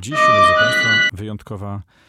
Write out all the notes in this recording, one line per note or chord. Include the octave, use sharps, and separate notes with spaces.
D#5 D6
F#6 B6